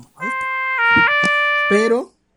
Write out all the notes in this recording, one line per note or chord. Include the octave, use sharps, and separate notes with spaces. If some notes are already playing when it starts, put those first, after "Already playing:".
C5
A#4
D5